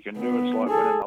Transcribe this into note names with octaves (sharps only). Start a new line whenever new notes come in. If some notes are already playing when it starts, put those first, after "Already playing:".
B3
G#4 A4